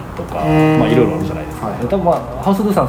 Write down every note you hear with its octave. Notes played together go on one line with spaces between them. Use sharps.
D#3